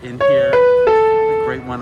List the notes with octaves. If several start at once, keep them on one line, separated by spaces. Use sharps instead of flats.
C#5
B4
A4